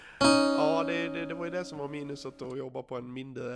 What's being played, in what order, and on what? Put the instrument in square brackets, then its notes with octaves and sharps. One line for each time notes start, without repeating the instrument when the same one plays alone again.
[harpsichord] C#4 D#4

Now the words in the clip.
Ja, det, det, det var ju det som var minuset att jobba på en mindre